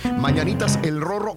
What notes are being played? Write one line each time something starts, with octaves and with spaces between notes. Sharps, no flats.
B3
F#2 C#3 C4
G2 C#3 G#3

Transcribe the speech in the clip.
Mañanitas el Rorro.